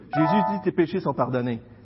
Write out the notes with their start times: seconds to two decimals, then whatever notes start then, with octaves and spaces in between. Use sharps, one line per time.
0.13 F#5
0.17 E5
0.21 B5
0.25 A5
0.29 D#5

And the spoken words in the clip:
Jésus dit, tes péchés sont pardonnés.